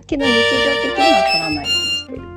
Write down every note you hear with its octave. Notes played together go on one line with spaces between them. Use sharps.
A#4 D5
G4 E5
E7
F6